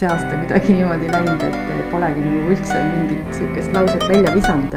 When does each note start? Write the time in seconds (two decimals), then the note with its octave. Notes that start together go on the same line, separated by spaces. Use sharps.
0.09 C3 D#3 G3 F#5
1.08 F#5
1.13 B2 G3 B3 D4 F#4 F5
1.27 F5
1.40 E5
1.53 F5
2.18 D#2 D#3 G3 B3
2.70 F#5
3.22 E2 C3 F3 A3
3.74 F5
3.87 E5
4.00 D#5
4.14 E5
4.26 A2 F#3 A#3 D#4 F#4 F5
4.44 F#5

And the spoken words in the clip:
see aasta kuidagi niimoodi läinud, et polegi nagu üldse mingit sihukest lauset välja visanud,